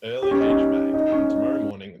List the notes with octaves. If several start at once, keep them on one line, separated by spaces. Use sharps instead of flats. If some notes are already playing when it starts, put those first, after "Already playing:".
G4
C#4
D#4
C#4
D#4
C#4
D#4